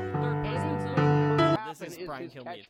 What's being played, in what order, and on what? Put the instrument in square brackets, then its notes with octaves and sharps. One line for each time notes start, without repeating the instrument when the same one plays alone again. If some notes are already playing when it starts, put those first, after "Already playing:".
Already playing: [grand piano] G2 F#4
D3
G2
D3
E4